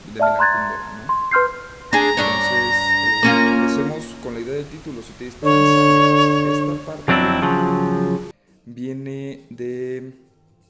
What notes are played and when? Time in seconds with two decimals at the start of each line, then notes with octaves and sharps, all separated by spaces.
0.20 D5 E5 A5 F6
0.39 A#5 C6 F#6 G#6 A6
1.09 C6
1.31 B4 C6 F6 G6 C7
1.93 D4 G#4 A#5
2.17 G2 D4 C#5
3.23 A#3 C#4 F4
5.44 D3 C#5
7.08 F2 F#3 C4 D4 E4
7.42 C#3 F3 F#3